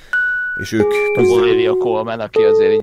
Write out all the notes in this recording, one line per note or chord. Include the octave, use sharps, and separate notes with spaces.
F#6
G#4
D7
F#4
A4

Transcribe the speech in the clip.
és ők küzd... Olivia Colman, aki azért